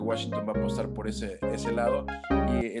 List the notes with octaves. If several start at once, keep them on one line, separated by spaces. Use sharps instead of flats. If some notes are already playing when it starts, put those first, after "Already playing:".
Already playing: G#2 F3 A#3 C#4
C#5 F5
C5 D#5
C2 A#2 G#3 A#4 C#5
C#2 C#3 G#3 C5
A#4
C5
F5 G#5
F5
C#2 C#3 G3 C#4 D#5 G5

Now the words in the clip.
Washington va a apostar por ese, ese lado. Y